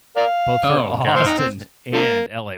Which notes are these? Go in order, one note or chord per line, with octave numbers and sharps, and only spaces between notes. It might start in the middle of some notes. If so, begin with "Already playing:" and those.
A#4 D5 F5
C5
D#4
C4
D3 F3 A#3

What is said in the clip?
both for Oh, Austin and LA.